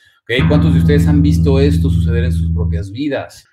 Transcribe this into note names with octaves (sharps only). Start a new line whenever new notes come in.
E2 G#2 D#3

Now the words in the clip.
¿Okay? ¿Cuántos de ustedes han visto esto suceder en sus propias vidas?